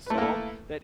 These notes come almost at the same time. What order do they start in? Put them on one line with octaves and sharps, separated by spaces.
B4 A3 E4 A#3 A4